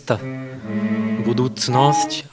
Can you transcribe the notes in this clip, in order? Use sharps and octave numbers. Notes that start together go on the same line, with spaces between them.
C3
A2 G#3 A3
D3 D#4 G#5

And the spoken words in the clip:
t. Budúcnosť